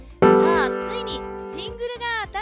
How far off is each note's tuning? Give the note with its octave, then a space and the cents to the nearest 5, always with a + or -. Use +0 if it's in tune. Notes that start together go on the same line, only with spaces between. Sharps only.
G3 +0 B3 +5 A4 +0